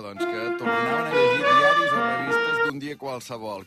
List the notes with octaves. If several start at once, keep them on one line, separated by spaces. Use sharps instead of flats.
F4
A#3
B4
D5
A#3
A#4